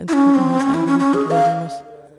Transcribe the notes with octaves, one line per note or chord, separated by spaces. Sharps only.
E4
C#4
C4
C#4
E4
C#4
C#4
G#4
F5